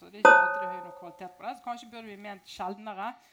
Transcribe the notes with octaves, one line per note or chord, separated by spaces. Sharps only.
C5 C#5 A5 A#5 D#6 E6